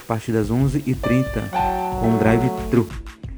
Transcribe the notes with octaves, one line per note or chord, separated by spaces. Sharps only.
D5
F#3 F#5 G5 A5
A3